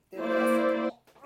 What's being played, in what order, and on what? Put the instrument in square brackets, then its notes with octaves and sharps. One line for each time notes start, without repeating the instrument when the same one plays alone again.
[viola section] A#3 E4 C5 D5